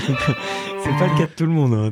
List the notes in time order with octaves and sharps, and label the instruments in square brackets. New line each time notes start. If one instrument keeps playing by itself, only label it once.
[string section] D5 E6
G3
[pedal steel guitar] D3 [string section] A#5 C6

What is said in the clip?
c'est pas le cas de tout le monde, hein.